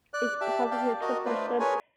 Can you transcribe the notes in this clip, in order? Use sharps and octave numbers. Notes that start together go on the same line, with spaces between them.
D5 F#6
G4 D5 E5 A5
D5 F5 G5 A5
F#4 A#4 D#5
A3 D4 F4 B4 C5 D5
G#4 A#4 B4 C#5 G#5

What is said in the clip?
ich versuche jetzt Schritt für Schritt